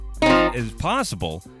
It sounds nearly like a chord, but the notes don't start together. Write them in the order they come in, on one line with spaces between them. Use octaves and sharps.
D#4 C4 F3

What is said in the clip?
as possible